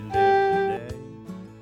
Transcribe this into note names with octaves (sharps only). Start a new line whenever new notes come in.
G4